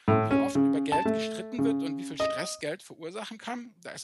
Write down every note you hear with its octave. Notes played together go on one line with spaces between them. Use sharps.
A2
C#4
C#3
A5
A3
C#3
D#5